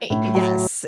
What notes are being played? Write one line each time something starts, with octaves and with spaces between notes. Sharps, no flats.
A2
F#3